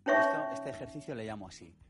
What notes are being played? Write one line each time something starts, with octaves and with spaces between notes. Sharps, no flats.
C#4 D#4 C#5 E5 C#6